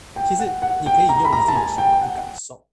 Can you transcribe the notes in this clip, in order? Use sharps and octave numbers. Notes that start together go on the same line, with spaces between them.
G5
F#5
F#5
G5
A#5
B5
A#5
A5
G#5
G5
F#5